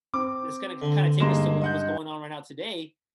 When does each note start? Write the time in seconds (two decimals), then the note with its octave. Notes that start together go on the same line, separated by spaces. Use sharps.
0.14 C4 D6
0.82 D3
1.20 G2 G#3 A#3 D#4 C6 E7
1.62 D#5 F#5 G6